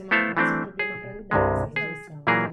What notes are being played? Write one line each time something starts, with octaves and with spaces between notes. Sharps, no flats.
A3 B3 E4 A4 C5 F5
E3 A3 C4 D4
G#4
C2 G2 C3 G#3
G#4
A#2 E3 F#3 A#3 G#4 A#4